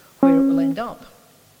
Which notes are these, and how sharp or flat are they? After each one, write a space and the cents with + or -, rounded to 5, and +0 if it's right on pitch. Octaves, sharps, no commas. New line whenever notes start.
C#4 -30